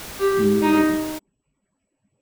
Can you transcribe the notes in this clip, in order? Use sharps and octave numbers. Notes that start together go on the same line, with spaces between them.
G4
D#4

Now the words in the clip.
Мне неудобнее.